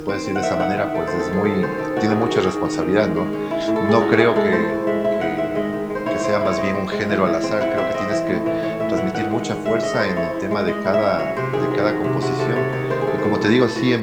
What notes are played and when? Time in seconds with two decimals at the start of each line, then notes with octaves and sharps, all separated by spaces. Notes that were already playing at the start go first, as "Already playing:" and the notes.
Already playing: D#3
0.09 C4
0.26 C4
0.36 F#5
0.43 D#3 E5
0.60 D#3 F#5
0.77 D#3 E5
0.94 D#3 A4
1.07 D#3 C5
1.20 A4
1.28 D#3 G#4
1.45 F#3 A4
1.62 C#4 C5
1.79 D#3 A4
1.97 D#3 F#4
2.09 F#3 G#4
2.21 F#4
2.31 D#3 G#4
2.47 D#3 F#4
2.65 C#4
2.82 D#3
2.99 G#3
3.16 G#3
3.33 C#4
3.51 E4
3.68 A2
3.76 A4
3.85 G#3 G#4
4.01 C#4 F#4
4.18 E4 G#4
4.36 G#3 A4
4.53 A2 C5
4.70 A2
4.87 G#3 E5
5.04 E4 E5
5.21 D#3 F#5
5.38 C4 E5
5.55 G#3 D#5
5.72 D#3
5.90 G#3
5.95 C5
6.06 E4 C#5
6.20 C4 C5
6.33 C5
6.41 E4 C#5
6.58 C4 D#5
6.74 C4
6.92 G#3
7.09 E3
7.26 E3
7.44 C4
7.61 E4 F#5
7.77 C4 E5
7.94 C4 D#5
8.11 E3
8.28 A2
8.46 E3
8.63 A2 C#5
8.80 A2 E5
8.97 E3 F#5
9.14 D#3 F#5
9.31 G#3
9.40 F#5
9.49 C#4
9.65 G#3 E5
9.83 C#4 D#5
9.93 A4
9.99 E4 C5
10.16 E4 C#5
10.33 E4
10.51 G#3
10.67 G#3 D#5
10.85 E4
10.94 E5
11.02 C#4
11.19 F#3 C#5
11.37 C3 C5
11.53 D#3 G#4
11.71 F#3
11.87 F#3
12.04 C3
12.22 C3 F#4
12.39 C3 A4
12.56 C3 C#5
12.72 D#3 C#5
12.90 D#3 C5
13.01 G#4
13.07 C3 A4
13.18 C5
13.24 A2 A4
13.41 A2 A4
13.58 A2
13.76 A2 F#4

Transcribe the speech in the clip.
puede decir de esa manera, pues es muy, tiene mucha responsabilidad, ¿no? No creo que, que, sea más bien un género al azar, creo que tienes que transmitir mucha fuerza en el tema de cada, de cada composición. Y como te digo, sí, en